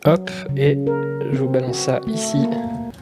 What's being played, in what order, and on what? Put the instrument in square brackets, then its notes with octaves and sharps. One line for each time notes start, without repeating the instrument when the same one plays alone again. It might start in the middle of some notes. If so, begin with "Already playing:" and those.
[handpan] F#3
C#3
C#3
A#4
C4
F#4
A3
A#3